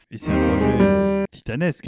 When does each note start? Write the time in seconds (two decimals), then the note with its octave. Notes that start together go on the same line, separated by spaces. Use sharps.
0.24 D#2 D#3 G3 C4 G4
0.42 A#3
0.61 G#3
0.80 G3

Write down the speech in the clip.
Et c'est un projet euh, titanesque.